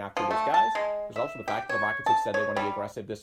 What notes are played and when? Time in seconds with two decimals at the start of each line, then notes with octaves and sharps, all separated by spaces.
0.17 F3
0.31 A3
0.54 A5
0.75 G#3
1.16 E5
1.48 G4
1.69 C#5
2.06 A5
2.34 C#5
2.56 G3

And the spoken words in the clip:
after those guys. There's also the fact that the Rockets have said they want to be aggressive this